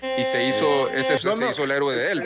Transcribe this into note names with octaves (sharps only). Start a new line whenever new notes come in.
C4
C4